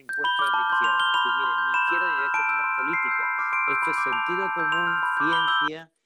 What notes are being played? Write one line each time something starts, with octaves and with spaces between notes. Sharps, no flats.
G6
B5 G7
D6 F6
A5
C6 G6
C6 F7
F6 G7
B5 F7
F6
C6
G6
B5 E7
E6 G6
B5
F6
A5 D7
E6 G6
C6
F6
C6 C7
E6 G6
B5
D6 F6
C6 D7
E6 G6
B5
D6 G6
A5 F7
E6 G6
A5
E6 G6
C6 F7
F6
B5
D6 G6
B5 G7
E6 G6 G7